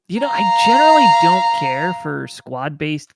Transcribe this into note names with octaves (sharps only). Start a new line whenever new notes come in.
F5 A#5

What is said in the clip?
you know, I generally don't care for squad-based